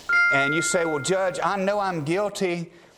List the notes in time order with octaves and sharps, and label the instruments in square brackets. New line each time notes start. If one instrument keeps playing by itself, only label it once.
[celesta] F6 C7